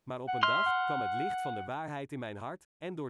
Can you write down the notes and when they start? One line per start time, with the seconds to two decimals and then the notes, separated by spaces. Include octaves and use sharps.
0.28 F#5
0.43 E5 C6 F6
0.66 F#5